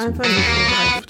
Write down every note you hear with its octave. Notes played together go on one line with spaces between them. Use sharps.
F#3
B3
A#3
B3